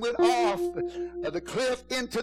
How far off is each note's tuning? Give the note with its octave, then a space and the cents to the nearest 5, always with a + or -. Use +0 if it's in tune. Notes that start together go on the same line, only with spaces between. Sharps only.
F4 +5